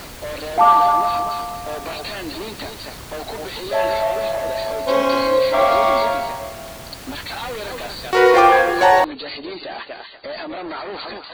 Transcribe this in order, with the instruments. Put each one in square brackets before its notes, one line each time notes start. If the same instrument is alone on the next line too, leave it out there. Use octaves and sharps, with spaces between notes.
[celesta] F5 A5 D6
[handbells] C#5 E5 A5
[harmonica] C#4 C5
[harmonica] C#5 F5 A#5 [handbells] E5 G5 D6
[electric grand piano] F#4 A#4 B4
F4 C5 G5 D6
G#6
C#5 F#5 A5 A#5